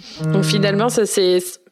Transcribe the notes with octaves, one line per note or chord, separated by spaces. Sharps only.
D#3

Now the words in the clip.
Donc finalement, ça c'est.